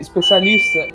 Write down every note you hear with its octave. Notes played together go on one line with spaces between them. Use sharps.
F#7
D7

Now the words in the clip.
especialista